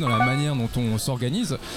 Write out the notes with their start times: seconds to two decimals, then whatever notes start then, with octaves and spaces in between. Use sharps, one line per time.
0.07 C#6
0.13 D6
0.20 F#5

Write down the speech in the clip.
dans la manière dont on s'organise,